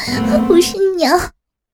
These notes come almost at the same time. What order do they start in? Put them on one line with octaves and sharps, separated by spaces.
B3 C4 A3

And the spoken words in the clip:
不是尿，